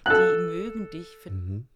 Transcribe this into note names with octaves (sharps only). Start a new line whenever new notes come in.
A4 F#6